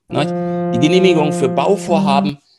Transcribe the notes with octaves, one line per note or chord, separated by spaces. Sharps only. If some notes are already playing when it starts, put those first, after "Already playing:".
F3
G3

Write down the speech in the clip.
Die Genehmigungen für Bauvorhaben